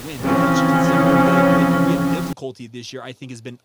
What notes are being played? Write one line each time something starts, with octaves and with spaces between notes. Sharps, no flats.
C#3 E3 F3 C4 C#4